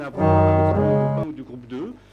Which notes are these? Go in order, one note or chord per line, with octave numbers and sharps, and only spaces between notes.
F#2 D#3
C#3 G#3